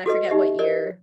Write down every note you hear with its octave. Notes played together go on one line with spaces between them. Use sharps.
F#4 A4 B4 D#5
D#4 G4 D#5 E5
A#4 D5 D#5